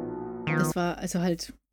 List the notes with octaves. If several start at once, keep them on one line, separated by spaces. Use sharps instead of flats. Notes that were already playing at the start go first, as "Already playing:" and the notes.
Already playing: B1 A#2 F3 B3 D#4
D#3 F3 B3